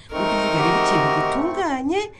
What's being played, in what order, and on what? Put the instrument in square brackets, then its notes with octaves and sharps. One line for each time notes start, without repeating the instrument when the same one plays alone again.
[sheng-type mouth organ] A3 C4 C#6 [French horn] D#4 [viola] A#4
[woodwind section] F#4 G4 D#5